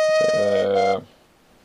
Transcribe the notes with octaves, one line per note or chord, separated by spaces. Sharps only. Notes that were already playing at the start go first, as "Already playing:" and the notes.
Already playing: D#5
F5